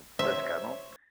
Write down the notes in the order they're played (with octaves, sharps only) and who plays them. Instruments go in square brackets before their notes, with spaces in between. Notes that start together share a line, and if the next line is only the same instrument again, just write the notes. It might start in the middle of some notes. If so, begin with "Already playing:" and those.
[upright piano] C5 C#5 [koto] E5